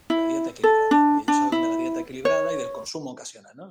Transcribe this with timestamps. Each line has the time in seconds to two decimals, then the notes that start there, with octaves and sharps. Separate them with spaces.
0.10 E4
0.63 A4
0.91 D4
1.28 D4
1.52 E4
2.25 C#5